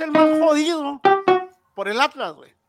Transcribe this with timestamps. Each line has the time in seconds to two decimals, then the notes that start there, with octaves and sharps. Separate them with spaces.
0.15 D#4
1.05 G4
1.28 F#4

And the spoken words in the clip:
el más jodido por el Atlas, güey.